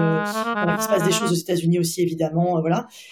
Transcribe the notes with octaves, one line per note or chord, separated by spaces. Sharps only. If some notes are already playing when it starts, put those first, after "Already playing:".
Already playing: G#3
A3
A#3
G#3
G#3
A3
A3
G#3
A3
A#3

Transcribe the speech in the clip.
bon, il se passe des choses aux États-Unis aussi évidemment, voilà.